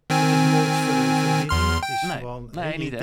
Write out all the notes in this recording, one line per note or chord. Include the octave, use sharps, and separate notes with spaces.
D#3 C4 G#5
E2 C6 F6
G5